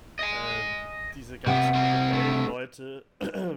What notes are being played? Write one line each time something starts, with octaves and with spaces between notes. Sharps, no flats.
D#5 G#5
C3 G3 B3 F#5
G3 C4
G2 A3